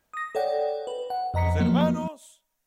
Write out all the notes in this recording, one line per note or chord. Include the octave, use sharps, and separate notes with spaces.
D#6 A#6
A4 C#5 D5 F#5 G5
B4
F#5
F2 D#5 A#5 B6 C#7
F3 F#3 A#3 B3